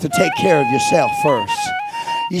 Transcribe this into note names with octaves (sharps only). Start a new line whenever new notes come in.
F5
F#5
A#5
G#5
B5
A#5
A#5
G#5
F#5
G#5
A#5
A#5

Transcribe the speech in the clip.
to take care of yourself first. You